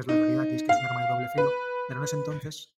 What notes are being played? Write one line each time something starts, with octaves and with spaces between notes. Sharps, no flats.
D#4
F5
B4